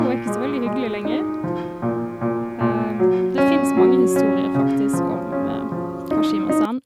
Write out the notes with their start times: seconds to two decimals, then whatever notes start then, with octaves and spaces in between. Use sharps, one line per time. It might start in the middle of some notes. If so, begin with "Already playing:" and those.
Already playing: A#2
0.27 G#3
0.66 G#3
1.05 D#4
1.44 F3
1.82 A#2
2.21 A#2
2.61 A#2
2.99 F#3
3.38 C#4
3.77 F#3
4.16 C#4
4.55 C#3
4.93 F3
5.32 C#4
5.72 F3
6.11 D#4
6.49 D#4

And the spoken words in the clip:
Hun er ikke så veldig hyggelig lenger. Um, det fins mange historier faktisk om uh, Kashima-san.